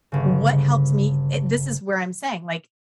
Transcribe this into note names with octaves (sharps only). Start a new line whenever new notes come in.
G1 C#3